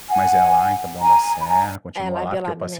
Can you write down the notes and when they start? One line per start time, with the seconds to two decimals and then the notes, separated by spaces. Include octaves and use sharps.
0.10 F#5 G#5
1.01 G#5 A#5
1.41 B5
1.46 G#5 A#5